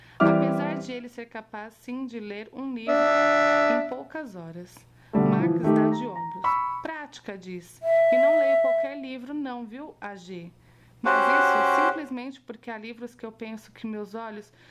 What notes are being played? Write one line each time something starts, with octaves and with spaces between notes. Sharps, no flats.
E3 G3 C4 E5 D6 F6
D4 E5
B2 D3 G3 A3
E3 F3
D#3 A3 D#4 G4
A#5
A#5
B5 C#6 E6
E5
C#4 F#4 G4 C5 F#5